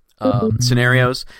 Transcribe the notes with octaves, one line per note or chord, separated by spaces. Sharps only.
C4
B2
A3
A2
B2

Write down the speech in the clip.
um, scenarios.